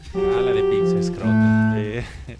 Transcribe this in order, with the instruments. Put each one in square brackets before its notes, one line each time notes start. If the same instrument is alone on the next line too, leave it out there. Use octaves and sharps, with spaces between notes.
[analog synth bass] F#3 [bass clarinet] G4
[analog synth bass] F3
[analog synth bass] A2 [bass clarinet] A3